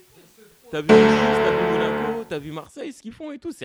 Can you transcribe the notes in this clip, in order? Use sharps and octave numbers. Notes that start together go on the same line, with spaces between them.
F#1 D2 D3 A3